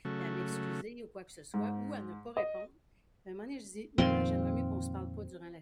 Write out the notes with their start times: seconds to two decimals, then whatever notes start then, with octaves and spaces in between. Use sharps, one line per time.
0.05 C#3 F#3 A3
1.54 G#2
2.37 D#5
3.98 F2 A#2 D#3 C4 F5 C6